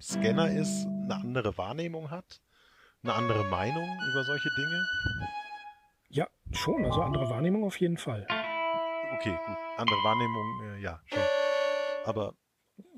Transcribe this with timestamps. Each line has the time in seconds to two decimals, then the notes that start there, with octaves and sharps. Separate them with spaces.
0.09 D2 G2 B2 G3 E4
3.06 C#5
3.57 G#5
4.01 F#6
5.20 G#5
6.55 B5
6.75 C#5 D#5 B6
6.88 A4 D5 G5 G#5 C6 D6
7.10 F4 E5 D6 F#7 G7
8.30 A3 F4
8.44 E4
9.88 B5 C6
11.11 D4 C#5